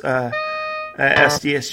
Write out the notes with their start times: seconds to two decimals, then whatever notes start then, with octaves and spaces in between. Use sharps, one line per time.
0.32 D#5
1.00 G#5
1.16 D3 B4 D5